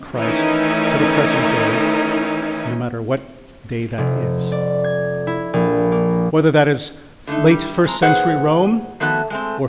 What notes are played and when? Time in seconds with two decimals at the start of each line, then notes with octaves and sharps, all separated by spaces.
0.16 D#3 E3 A3 C#4 D#4 E4
3.98 F1
4.52 D5
4.84 G#6
5.27 E4
5.53 A#1
5.92 A#3
7.27 D3 A3 D4 D#4
7.51 G3
7.84 G#3 C4 A#5
8.02 A#2 G#4 B4 C5 F#5
9.00 D#3 F3 A3 B3 F#4
9.30 G#3 A3 C4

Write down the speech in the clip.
Christ to the present day, no matter what day that is. Whether that is late first century Rome, or